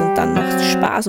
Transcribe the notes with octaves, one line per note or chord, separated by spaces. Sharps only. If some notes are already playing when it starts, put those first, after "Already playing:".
Already playing: G3 G4
F#3 C4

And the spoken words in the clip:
und dann macht es Spaß.